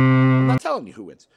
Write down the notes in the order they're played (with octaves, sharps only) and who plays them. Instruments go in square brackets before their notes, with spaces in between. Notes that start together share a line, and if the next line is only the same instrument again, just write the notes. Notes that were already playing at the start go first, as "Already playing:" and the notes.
Already playing: [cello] C3